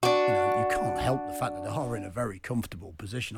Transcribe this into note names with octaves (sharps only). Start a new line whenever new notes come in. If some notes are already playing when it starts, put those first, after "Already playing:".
D4 F#4